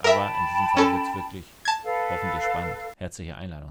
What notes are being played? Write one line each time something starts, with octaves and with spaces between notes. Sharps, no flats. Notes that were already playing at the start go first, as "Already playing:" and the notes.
A#4 E5 G5 A5 B5
C#4 A4
A5 G#6
A4 B4 F5